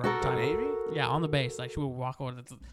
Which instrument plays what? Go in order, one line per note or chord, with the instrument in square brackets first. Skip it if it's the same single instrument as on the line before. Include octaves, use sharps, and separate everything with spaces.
[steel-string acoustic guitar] F#4 A4 A#4